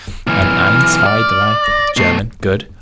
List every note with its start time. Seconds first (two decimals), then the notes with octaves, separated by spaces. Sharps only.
0.27 B1 E3 F6
1.06 D5
1.64 A#6
1.97 B2 A3 C7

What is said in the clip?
Um, eins, zwei, drei, German, good.